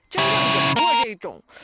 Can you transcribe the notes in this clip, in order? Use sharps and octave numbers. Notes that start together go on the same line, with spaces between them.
C#3 E4
A#3 A#4